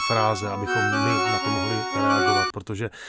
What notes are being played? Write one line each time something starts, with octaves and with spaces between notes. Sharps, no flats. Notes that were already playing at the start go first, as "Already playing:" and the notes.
Already playing: C#6 E6
F#4
B3
F#4 E6 G6
C#4 D6 F#6
C#6 E6
F#4
A#5 C#6
C#4
F#4
C#4
D6 F#6
F#4
D6 F#6